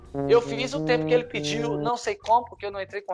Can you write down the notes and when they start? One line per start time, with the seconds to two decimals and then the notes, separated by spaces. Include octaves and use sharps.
0.14 C#3
0.45 C#3
0.74 D#3
1.35 D3